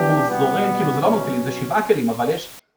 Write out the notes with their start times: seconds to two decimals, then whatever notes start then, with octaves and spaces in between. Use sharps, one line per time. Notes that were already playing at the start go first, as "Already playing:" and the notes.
Already playing: E3 B3 D4 G4
0.27 B2 G3 B3
0.99 B2 F#3 C#4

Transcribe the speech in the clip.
הוא זורם, כאילו זה לא המון כלים, זה שבעה כלים, אבל יש